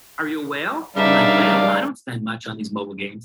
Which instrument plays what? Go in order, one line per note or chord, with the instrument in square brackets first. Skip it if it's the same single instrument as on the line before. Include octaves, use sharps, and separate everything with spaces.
[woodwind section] G2 C#3 G3 [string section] D4 D#4 [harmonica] D5 F5 [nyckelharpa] E5